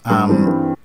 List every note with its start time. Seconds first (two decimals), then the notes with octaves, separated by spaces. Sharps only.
0.10 G2
0.29 E3 G3 C4
0.47 G2